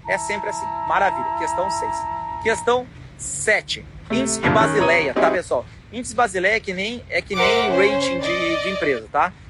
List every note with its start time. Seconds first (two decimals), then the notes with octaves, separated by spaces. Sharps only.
0.04 E4 A5 A#5
4.10 C3 A3
4.43 F#1 C2 F2 A#2 D3 F3
4.57 D#3 C#4 F#6
4.78 D#1 C3 C#5 A#5 D#6 D#7
5.16 G3 C4 D#4 E4 F#4 G#4
7.35 A#4 C5 E5 F#5 D6
7.68 C#4 C5
8.21 D5 D#5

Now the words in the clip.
É sempre assim. Maravilha. Questão 6. Questão 7. Índice de Basileia, tá, pessoal? Índice Basileia é que nem, é que nem rating de, de empresa, tá?